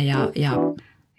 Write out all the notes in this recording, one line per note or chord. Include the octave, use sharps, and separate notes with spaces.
D2 D3 A3 D4 G4
E3 B3 D4 F#4